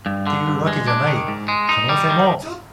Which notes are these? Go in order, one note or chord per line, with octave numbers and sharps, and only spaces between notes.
G2
D3
G2
G#3
D4
D#3
G#2
G#3
D#4
G3
D#3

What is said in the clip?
ていうわけじゃない可能性もちょっ